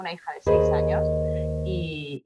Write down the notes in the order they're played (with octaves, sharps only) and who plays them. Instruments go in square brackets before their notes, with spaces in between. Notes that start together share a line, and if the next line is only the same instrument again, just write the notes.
[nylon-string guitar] D#2 G#4 B4 C5 D#5